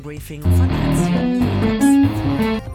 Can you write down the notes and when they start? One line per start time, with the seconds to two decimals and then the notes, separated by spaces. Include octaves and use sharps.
0.45 F2
0.68 D#1
0.81 D#1
0.98 F3
1.15 B3
1.41 G1
1.62 A3
1.81 C#4
2.04 G#2
2.24 C#3
2.39 A3